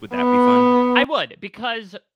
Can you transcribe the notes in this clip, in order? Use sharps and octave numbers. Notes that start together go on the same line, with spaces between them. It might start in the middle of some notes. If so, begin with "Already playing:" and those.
B3